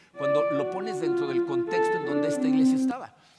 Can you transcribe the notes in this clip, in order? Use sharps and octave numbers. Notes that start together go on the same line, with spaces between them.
D5
F#4
F4
A4
D4
C4